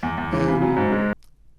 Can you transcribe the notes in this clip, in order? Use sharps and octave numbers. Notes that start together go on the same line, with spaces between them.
E2
E2
E3
C#3
F#3
G#2
G#3